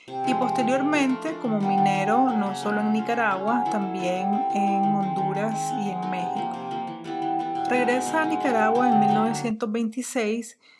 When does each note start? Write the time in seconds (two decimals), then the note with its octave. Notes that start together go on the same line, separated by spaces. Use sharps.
0.08 C3
0.24 F3 G#3
0.42 C3
0.59 F3 G#3
0.75 A3
0.92 D4 F4 A#4
1.09 A3
1.27 D4 F4 A#4
1.44 D#3
1.60 G3 B3 D4
1.78 D#3
1.94 G3 B3 D4
2.11 C#3
2.29 F#3 A#3
2.46 C#3
2.62 F#3 A#3
2.80 A3
2.97 C#4 F4
3.13 A3
3.31 C#4 F4
3.47 F#3
3.65 B3 E4 A4
3.82 F#3
3.99 B3 E4 A4
4.16 G3
4.33 C4 E4
4.50 G3
4.67 C4 E4
4.83 D#3
5.00 G#3 C4
5.18 D#3
5.35 G#3 C4
5.51 G#3
5.69 B3 D#4
5.86 G#3
6.02 B3 D#4
6.20 C3
6.36 F3 A#3
6.54 C3
6.71 F3 A#3
6.87 E3
7.04 G3 B3 E4
7.22 E3
7.39 G3 B3 E4
7.55 B2
7.73 G#3 B3 D#4
7.90 B2
8.06 G#3 B3 D#4
8.24 G#3
8.40 B3 D4 G4
8.58 G#3
8.75 B3 D4 G4
8.92 D3
9.09 F#3 A#3 D#4
9.26 D3